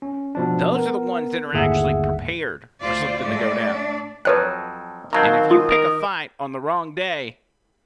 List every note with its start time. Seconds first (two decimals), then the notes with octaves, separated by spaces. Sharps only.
0.02 C#4
0.35 B2 F3 D4
0.72 B3 A#4
1.53 G1 D#2 A2 G#4 E5 F#5
2.80 D2 F4 C5 D5
3.22 A2 G#3 A3 D5
3.70 A3 D4
4.25 F2 F3 F#3 B4 C#5 F#6
5.13 B2 D#3 F#3 C4 F5 A5 A#5
5.51 F4 D#6
5.71 A#4